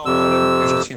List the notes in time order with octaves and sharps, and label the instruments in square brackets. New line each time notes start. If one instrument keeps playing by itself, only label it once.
[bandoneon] F2 C3 E6